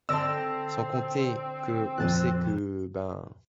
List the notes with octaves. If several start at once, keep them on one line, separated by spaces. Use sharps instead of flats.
D3 C4 D5 A5 E6 A#6
F2 A#2 F#6 A6 D#7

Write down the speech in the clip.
sans compter que on sait que ben